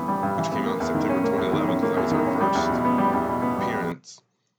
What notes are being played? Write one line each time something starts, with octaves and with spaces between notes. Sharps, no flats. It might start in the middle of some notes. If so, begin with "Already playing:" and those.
Already playing: G2 E3 B3
G3
G2
E3
B3
A#3
E2
D#3
C#4
A#3
E2
D#3
C#4
A#3
E2
D#3
C#4
G3
E2
B2
B3
G3
E2
B2
B3
G3